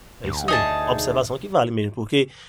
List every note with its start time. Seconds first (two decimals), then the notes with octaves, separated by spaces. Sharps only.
0.24 D2
0.48 D#4 G#4 A5